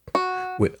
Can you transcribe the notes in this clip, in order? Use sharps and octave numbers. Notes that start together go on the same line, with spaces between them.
F#4